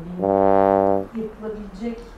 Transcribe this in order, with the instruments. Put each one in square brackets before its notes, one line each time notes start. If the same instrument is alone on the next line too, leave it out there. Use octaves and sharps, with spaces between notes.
[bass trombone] G2